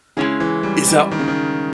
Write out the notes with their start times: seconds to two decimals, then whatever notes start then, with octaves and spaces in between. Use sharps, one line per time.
0.17 C#3 G#3 C#4 E4 G#4
0.40 E3
0.63 G3
0.88 G3
1.11 D#3
1.19 C#3
1.28 D#3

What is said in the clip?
ist er